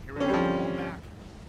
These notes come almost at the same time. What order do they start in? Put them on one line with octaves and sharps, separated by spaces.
D3 C#4 C4 G3 F3